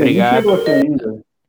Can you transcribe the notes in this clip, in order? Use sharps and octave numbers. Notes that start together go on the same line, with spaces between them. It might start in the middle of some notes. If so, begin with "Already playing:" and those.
C#7
A4
A#4
D#5